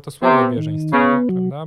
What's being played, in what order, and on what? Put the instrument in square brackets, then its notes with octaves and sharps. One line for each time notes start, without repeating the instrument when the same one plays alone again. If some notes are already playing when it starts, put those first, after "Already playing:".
[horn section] C3 [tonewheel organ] B3
[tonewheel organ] D#3
[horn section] C#3 [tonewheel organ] B3
[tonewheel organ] F#3